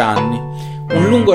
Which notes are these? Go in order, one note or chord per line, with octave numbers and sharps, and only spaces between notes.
D3 F#3 B4 A5
G#2 C#3 C5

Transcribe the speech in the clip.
anni, un lungo